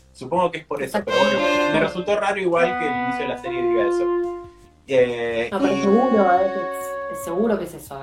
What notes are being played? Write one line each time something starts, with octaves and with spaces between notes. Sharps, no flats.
C5 C#5
D4 F4 C5
B3
F4
C#4 F#4 C#5